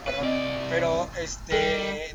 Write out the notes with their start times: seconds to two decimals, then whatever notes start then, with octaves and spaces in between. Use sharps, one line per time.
0.08 B4
0.21 C2 C4 D5 D#5
1.52 G3 G#4 A4 G5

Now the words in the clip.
perdón. Pero, este.